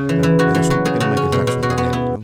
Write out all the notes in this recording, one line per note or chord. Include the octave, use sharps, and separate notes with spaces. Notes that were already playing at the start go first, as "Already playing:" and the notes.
Already playing: C#3
E3
E3 E4
E3 F#4
E3
F#3 F#4
C#3 G#4
C#3 F#4
C#4
B2
B2
B2 F#4
G#4
B3 F#4
B3 E4